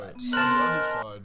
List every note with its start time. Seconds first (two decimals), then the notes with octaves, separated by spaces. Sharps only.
0.15 B3
0.33 A#4 C5 A5 F#6
0.57 D#5 G#5